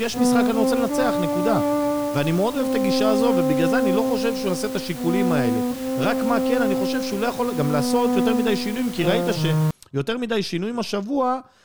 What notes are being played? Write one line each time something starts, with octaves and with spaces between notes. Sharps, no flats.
B3
C4
D4
C4
B3
C4
B3
F3
D#3